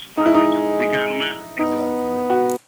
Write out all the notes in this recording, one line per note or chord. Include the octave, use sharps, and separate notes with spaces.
G#3 D#4
E4
D#4
B3 D#4
F#4